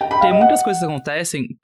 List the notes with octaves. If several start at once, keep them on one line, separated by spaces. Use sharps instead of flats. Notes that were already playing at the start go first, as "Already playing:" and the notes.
G5
B5
F5
D#5
F#5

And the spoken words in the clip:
tem muitas coisas que acontecem,